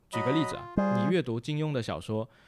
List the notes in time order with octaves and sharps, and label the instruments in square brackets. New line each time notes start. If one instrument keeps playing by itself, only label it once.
[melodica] F#3 D#5 B5
F4
[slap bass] G3 [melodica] F4 G#4 C5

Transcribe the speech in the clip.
举个例子啊，你阅读金庸的小说，